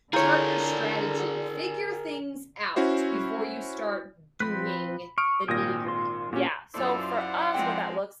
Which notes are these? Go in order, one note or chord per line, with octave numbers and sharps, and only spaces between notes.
D3 E4 F4 G#4 A#4 C#5 A#5 G6
C#4 E4 F#4 C5
F3 C4 B4 B5
C#6 D#6 F6 D7
G#1 A#2 G5 G#5 D#6 A#6
F4 C6
A#2 C#4 F#4 G4
F#2 E4 F4 A4 C5 D5
F#5
F3 G#3 C4 G5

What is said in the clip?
chart your strategy, figure things out before mm-hmm. you start doing the nitty gritty. Yeah. So for us, what that looks